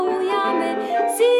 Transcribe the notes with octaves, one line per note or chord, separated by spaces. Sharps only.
B2
A3 C4
A#4 F5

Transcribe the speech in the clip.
ujame, si